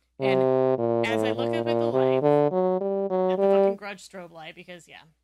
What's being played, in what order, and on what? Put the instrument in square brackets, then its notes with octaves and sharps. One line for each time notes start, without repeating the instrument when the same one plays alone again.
[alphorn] C3
A#2
A2
A#2
A#2
C3
D3
F#3
G3
F#3
G3